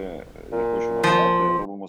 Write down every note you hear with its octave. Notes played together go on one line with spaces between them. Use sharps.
A#2
F3